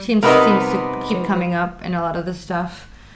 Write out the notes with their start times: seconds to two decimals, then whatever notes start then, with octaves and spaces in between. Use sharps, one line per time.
0.23 C3 B3 D#4 A#4 B4 D#5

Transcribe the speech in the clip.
Seems seems to keep coming up in a lot of the stuff.